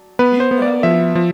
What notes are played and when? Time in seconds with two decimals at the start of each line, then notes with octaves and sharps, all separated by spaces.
0.19 B3 B4
0.40 C5
0.51 B3
0.62 D5
0.83 F3 E5
1.15 F3